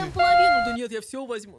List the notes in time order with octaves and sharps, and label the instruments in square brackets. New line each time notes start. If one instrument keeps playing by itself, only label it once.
[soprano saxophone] F5